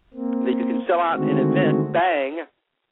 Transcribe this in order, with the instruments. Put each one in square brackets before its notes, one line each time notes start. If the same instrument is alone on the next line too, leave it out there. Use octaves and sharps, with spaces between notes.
[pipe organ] A#3 C4
D3 D#3 G#3 A3 C4 F#4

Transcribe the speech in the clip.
that you can sell out an event, bang,